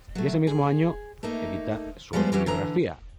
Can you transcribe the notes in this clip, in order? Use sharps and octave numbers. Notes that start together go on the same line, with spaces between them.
F#3 A3
G#4
A3 A#3 D#4
F3 G3 G#3 B3 C5
E3 F#3 C#4 F#4 G4
D3 E3 A#5